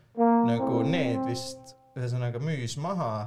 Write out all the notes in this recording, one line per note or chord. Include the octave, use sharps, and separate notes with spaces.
A#3
A2 C4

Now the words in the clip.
nagu need vist ühesõnaga müüs maha